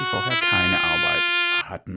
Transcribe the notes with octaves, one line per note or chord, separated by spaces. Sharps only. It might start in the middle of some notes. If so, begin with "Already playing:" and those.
Already playing: F#4
E4
F4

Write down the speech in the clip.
die vorher keine Arbeit hatten.